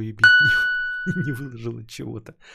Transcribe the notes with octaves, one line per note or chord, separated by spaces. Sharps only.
F#6